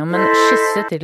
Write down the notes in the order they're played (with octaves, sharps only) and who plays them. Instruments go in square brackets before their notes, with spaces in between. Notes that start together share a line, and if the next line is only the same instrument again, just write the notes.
[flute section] E4 A4 C5 D#5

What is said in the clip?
om en skisse til